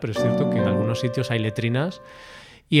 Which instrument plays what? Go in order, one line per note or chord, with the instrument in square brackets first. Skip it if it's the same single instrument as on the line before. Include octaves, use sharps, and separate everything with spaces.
[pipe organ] B2 F#3 A#3 D4 [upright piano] D5
[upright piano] C5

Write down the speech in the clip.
pero es cierto que en algunos sitios hay letrinas. Y